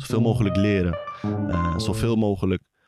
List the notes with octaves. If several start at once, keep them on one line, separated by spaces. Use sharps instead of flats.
B2
D#5
D5
D6
G#2
D4
C6
A2